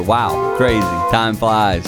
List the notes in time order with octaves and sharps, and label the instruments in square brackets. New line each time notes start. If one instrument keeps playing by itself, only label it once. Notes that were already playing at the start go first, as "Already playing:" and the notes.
[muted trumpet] F4 [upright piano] G4
[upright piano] G4
A4
B4
C5
B4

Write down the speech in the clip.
Wow, crazy. Time flies.